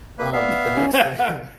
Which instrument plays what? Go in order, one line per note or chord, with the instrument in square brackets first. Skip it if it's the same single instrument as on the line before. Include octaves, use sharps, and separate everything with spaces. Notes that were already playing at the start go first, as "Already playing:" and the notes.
[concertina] A#3 B4
[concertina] B3 E5 F5 [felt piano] D5
[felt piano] C#4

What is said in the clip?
Um, the next thing.